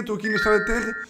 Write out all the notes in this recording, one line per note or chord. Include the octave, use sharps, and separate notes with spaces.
A6
A#6
F6
G6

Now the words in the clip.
Estou aqui na estrada de terra.